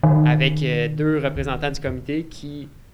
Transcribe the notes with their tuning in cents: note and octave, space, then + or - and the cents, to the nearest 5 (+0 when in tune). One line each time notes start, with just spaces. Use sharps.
D#3 -35